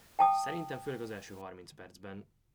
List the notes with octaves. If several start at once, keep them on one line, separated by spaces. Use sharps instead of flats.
G5 A5 D#6